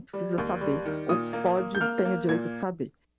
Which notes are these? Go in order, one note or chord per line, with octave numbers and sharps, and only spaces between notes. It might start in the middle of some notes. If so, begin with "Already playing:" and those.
G3
D#2
G3
D#3
A#2 D#6
A#3
A#3
G6
A#3 F6
A#3
A#2 G#6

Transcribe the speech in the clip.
precisa saber, ou pode, tem o direito de saber.